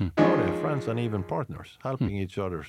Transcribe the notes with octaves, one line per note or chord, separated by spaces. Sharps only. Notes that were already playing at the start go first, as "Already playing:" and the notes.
D#3 F3 G#3 C#4 D4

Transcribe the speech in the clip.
now they are friends and even partners, helping each other.